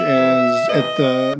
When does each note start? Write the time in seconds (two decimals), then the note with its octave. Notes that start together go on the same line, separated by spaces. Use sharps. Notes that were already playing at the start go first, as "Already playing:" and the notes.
Already playing: E5
0.15 F2 C3 E3
0.69 F2 C3 E3 D#5